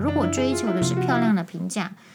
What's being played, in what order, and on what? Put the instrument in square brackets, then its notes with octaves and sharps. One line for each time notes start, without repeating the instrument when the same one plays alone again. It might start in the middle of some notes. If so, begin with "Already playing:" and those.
Already playing: [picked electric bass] F#2 C#3 E3 G3
[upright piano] D4
E4
G#4
F4
E4
[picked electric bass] C3 F3 A#3 [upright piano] F4
[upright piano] F#4
E4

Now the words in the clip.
如果追求的是漂亮的评价，